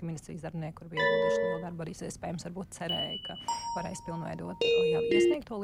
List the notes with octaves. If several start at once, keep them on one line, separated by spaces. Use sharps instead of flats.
A3 A#4 C#5 B5 A6
F#7
A#5
A#4
F4